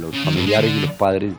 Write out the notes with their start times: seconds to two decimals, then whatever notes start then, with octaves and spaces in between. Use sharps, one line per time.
0.14 C#3
0.25 D#3
0.36 G2
0.46 G#3
0.57 D3